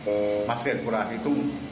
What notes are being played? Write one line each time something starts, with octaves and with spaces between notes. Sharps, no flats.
G#2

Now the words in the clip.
masker pura hitum